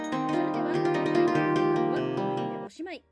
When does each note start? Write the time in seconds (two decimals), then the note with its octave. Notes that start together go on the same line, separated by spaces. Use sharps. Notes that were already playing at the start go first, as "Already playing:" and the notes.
Already playing: G3 A#3 D#4
0.12 D#3 C4
0.29 G3 D#4 F4
0.54 A#3
0.74 D#3 G4
0.85 F4
0.94 G3 D#4
1.06 D#4
1.15 A#3 F4
1.28 F4
1.35 D#3 G4
1.56 F3 G4
1.76 A#3
1.96 C3
2.17 G3
2.37 A#3